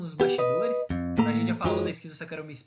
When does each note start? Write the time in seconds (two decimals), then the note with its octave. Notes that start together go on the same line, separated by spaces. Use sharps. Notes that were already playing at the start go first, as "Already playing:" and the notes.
0.20 B3 G4
0.38 B4 D#5
0.90 F2
1.18 A2 A#3 A4 A#5
1.64 F#2 F3 F#3 G#3